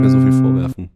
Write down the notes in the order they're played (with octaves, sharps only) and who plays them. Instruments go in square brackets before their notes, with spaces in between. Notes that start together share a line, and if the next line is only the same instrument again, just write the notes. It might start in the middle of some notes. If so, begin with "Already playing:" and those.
Already playing: [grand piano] C3